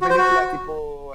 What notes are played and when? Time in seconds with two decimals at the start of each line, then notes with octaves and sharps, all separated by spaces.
0.02 F#4
0.10 C5
0.18 F#4